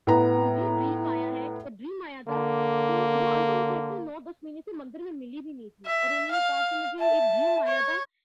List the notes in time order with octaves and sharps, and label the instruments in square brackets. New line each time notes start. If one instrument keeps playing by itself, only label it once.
[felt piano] A2 B3 A#5
[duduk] D3 [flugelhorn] A#3
[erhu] E5
F5
[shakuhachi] E5 [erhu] A5
[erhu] C#5